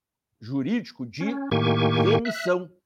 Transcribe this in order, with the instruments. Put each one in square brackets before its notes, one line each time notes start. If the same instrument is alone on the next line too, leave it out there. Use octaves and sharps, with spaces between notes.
[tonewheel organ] C#4
A2 D#3 A#3 G4 G#5 C#6
E5 F#6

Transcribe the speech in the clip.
jurídico, de remissão,